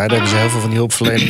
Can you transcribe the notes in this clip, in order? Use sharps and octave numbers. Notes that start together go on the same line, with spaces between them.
G#3
D#4
F4
D4
E4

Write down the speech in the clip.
Daar hebben ze heel veel van die hulpverlening.